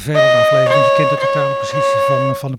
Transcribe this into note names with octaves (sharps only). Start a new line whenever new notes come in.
D#5
C#5
C#5
C#5